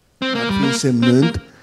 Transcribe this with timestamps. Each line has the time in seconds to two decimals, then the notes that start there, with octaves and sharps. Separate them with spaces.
0.22 C4
0.35 A#3
0.49 G3
0.63 A#3
1.02 C4
1.22 A#3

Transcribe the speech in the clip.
Ar fi însemnând